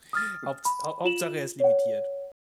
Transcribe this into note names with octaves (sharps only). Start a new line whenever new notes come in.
D#6 F6 A6
B5
F4 E7 F#7
C#5 F#5